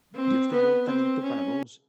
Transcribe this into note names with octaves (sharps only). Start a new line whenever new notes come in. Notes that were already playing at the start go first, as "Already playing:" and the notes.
C4
B3
C4
C#4